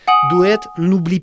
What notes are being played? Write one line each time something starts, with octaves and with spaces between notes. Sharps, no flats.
F#5 G#5 D#6 D7 F#7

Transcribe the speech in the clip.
дуэт «N'oublie